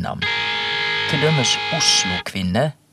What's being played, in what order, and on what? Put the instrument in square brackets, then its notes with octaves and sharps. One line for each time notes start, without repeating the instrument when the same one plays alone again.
[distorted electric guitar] G#4 A#4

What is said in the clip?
navn. Til dømes Oslo-kvinne,